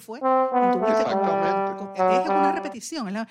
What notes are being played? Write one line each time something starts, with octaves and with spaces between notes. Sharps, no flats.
C4
B3
A3
G3
F#3
G3